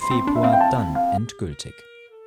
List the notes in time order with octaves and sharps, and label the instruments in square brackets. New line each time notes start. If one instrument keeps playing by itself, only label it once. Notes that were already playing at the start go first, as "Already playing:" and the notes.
Already playing: [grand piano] B5 C6
[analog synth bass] C4
D4
[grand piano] E5
[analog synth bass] C4 [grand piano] F5
[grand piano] G5
A5
F5